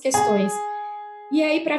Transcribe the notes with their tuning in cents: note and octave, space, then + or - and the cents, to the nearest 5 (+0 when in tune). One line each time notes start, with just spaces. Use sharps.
G#4 +0 G#5 +0